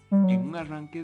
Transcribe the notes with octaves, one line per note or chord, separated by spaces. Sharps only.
G3
F#3